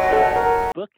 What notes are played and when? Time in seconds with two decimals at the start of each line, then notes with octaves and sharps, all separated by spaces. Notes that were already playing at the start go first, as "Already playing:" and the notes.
Already playing: F#2 F#3 C#5 D#5
0.13 A4
0.36 A#4